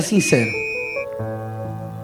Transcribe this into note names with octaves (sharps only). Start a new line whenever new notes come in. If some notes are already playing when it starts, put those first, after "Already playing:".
D#7
C#7
D7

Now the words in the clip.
sincero.